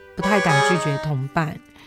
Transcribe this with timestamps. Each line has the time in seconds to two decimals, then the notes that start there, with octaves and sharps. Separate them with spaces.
0.22 G4 B4 C#5
0.49 G3 G#4 C#5
0.74 D#4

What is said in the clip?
不太敢拒绝同伴，